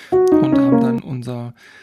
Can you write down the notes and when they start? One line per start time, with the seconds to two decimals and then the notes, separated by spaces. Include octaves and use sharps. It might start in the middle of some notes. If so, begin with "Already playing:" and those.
0.12 F#4
0.32 D#4
0.52 C#4
0.72 A#3